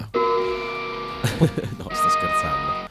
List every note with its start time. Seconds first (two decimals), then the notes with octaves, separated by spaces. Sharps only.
0.15 C3 A#3 F#4 A#4 D6
1.91 F#3 A#3 D#5 D#6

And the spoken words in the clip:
non- no, sto scherzando.